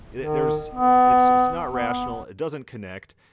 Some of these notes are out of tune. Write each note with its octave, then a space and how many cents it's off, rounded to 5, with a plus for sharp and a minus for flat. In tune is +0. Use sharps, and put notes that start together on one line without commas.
D#3 -35
B3 +30
B3 +5